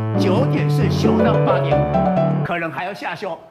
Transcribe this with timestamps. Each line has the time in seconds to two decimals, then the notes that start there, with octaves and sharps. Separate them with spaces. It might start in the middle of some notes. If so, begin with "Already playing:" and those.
Already playing: A2
0.14 G3 D4 F#4
0.36 D3
0.59 D3
0.82 F#2
1.04 A3 F#4 A4
1.19 B4 D5
1.27 D3
1.34 B4 D5
1.49 C#3 C#5 E5
1.71 D2 D5 F#5
1.94 F#3 E5 G5
2.05 D5 F#5
2.16 D3 E5 G5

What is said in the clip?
九点四修到八点五，可能还要下修。